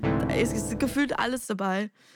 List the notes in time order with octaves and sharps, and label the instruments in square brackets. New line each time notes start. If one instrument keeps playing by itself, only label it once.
[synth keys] C2 G#2 D3 E3 A3 C4